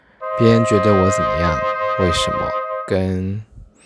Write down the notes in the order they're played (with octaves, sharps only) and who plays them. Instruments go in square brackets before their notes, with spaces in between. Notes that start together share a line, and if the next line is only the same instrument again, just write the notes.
[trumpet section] C5 D#5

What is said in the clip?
别人觉得我怎么样？为什么？跟